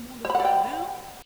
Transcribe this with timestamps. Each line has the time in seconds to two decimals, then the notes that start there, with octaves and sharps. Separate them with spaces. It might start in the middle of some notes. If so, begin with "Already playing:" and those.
0.25 C5
0.30 B5
0.35 F#5
0.40 D5
0.45 G5